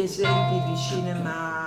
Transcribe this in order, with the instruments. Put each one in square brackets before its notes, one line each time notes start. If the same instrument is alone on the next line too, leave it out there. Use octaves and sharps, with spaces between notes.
[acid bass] C3 [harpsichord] F4 F5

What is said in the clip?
esempi di cinema